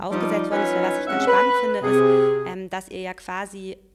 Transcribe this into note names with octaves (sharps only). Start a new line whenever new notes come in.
F3 G3 D#4
F3 C#4 D#4 E4 B4 C#5
C3 G#3 C#4 E5 F#5
B4
C3 G#4